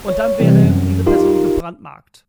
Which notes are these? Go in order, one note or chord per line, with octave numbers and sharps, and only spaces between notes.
C#5
C3 E3 G3 C4
F#2
D#4 F4 G4 A#4